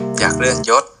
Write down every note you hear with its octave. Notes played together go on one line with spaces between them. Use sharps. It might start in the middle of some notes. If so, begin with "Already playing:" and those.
Already playing: C3 G3 A#3
D#2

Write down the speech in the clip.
อยากเลื่อนยศ